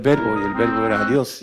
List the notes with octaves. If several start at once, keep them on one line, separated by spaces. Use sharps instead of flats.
C3 G3 E4 A#4
A#5 D#6
C4
G5 E6
G#3 C4 F#4